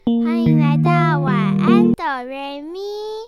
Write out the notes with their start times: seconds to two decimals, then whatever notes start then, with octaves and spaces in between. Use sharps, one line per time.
0.07 A#3
0.46 D#3
0.86 F4
1.28 G3
1.68 A#3